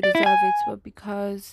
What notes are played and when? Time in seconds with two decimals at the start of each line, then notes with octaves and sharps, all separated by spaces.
0.03 D5
0.15 E4
0.26 G#5